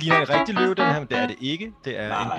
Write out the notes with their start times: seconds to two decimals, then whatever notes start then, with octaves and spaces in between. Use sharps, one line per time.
0.11 D#4 G4
0.34 C#4 E4
0.56 B3 D#4
0.79 A#3 C#4
1.14 B3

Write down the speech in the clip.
ligner en rigtig løve, den her, men det er det ikke. Det er Nej, en nej,